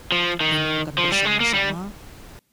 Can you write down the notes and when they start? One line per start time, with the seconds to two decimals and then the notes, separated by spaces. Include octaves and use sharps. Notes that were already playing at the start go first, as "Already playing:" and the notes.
0.12 F3
0.41 D#3
0.98 F3
1.12 G3
1.25 G#3
1.40 A#3
1.54 G3